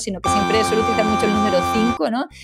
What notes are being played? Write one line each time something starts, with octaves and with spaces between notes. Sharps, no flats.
F2 G5 D6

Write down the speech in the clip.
Sino que siempre suelo utilizar mucho el número 5, ¿no?